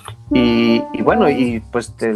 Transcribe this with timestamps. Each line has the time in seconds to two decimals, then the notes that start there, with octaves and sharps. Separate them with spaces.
0.31 D4
1.04 B3